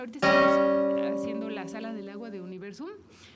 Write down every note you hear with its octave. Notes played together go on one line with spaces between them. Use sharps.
G3 C#4 D#5